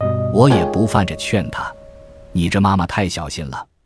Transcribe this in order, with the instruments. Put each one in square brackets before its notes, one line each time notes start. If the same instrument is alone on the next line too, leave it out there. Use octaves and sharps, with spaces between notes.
[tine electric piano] G2 B2 G3 [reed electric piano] D#5
[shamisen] D#3 G4 G#4 [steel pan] G#3 A3 F4 [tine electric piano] C#5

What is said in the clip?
我也不犯着劝他。你这妈妈太小心了。